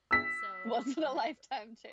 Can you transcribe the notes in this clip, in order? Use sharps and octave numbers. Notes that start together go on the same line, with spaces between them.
E6 B6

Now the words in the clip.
So once in a lifetime too.